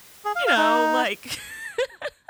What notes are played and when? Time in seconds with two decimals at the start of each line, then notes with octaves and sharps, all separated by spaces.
0.25 G#4
0.36 F5
0.46 F5
0.57 D#4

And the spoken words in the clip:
you know, like